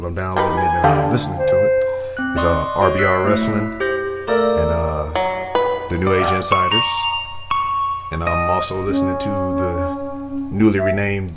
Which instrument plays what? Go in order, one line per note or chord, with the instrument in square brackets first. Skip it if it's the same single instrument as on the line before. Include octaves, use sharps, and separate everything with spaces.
[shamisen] G3 D#4 B4
[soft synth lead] G#5
[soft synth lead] D3 [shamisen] G4 A4 F5
[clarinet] C5
[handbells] C4 F#6
D5 D#5 C6 C#6 D#6
F#4 C#5 D#5
E6 F#6 B6 C7
A3 E4
G4 C5 G6 A#6
[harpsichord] A3 A#4 [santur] A#3 D5 E6
[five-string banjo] F#3
B4
[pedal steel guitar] D5
C#6
A#5
C#6
D#5
[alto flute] C#4
E5